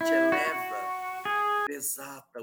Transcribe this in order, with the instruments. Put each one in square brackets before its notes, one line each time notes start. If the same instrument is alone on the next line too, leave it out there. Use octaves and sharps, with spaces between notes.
[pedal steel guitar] E4
F#4
F#4
G#4